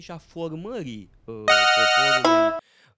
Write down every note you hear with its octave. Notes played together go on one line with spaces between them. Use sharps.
D#5 F#5 F6
E4